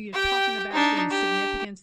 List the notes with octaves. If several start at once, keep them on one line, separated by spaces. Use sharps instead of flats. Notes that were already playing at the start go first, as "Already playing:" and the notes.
G4 G5
D4 D#4
G4